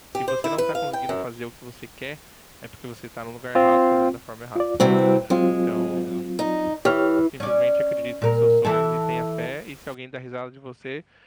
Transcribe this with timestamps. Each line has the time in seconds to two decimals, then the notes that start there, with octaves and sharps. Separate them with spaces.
0.15 G4
0.28 C5
0.44 E4
0.58 B4
0.75 F5
0.93 G5
1.09 F#2
3.55 C4 F4
4.56 F4 D5
4.80 C3 E3 G3 C4 F#4
5.30 F#3 G#3 C4 F4
6.39 D#4
6.85 E3 G4 C#5 F6
7.40 C#4 D5
8.22 A#2 A#4
8.65 E3 E4 A4